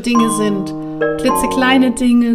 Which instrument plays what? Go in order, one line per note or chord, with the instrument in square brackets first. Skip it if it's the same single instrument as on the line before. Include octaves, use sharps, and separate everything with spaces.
[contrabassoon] D#3 [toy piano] C6 D6
[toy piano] A#4 D5
[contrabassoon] F#2 [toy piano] A5 C6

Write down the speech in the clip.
Dinge sind. Klitzekleine Dinge,